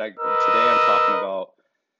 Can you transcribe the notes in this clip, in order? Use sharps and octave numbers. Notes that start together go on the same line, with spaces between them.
A#4 B4 D#5 E6